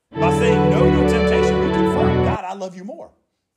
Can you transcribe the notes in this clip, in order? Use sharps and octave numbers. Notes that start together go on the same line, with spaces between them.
E2 D3 F#3 E4 A4
F#4 B4
D2 D3 F#3 F#4 B4
A4 D5
F#2 F#3 F#4 B4
E4 A4
E2 B2 F#3 D4 F#4